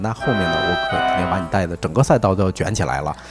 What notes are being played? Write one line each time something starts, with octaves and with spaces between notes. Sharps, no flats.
G3 C4 D#4 F#4 E5 G5
G3 C4 E4 D#5 F#5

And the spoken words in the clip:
那后面的我可肯定把你带的整个赛道都要卷起来了